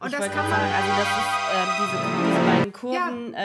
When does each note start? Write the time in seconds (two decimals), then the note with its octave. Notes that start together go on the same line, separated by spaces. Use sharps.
0.17 G2 G3 G#4 B4 G5
0.56 F5 G5 B5 C#6 D#6
1.21 E5 D#6
1.83 A2 C#3 F3 G3 A#3 E4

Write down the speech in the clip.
Und ich das kann man sagen, also das ist äh, diese diese beiden Kurven, ja.